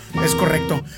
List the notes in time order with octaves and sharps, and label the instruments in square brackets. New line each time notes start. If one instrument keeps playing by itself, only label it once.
[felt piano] F1 E2 D6 [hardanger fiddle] A#4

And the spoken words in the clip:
Es correcto.